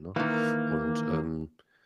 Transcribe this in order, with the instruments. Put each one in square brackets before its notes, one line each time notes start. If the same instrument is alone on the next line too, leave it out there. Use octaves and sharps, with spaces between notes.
[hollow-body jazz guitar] D#3 E3 [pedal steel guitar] A#3